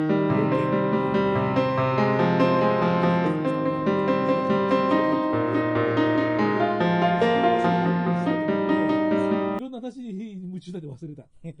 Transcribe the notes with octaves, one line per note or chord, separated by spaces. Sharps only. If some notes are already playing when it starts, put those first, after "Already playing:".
Already playing: D#3
G3
C3
C4
G3
G3
G3
C3
C4
C3
G#3
F3
C4
G#3
F3
F3
D#3
C4
C4
G3
C4
C4
G3
C4
D#4
D#4
A#2
D#4
A#2
D#4
D#4
G#3
F4
F3
F4
A#3
F4
F3
F3
F3
D#4
G3
D#4
D#4
G3
G3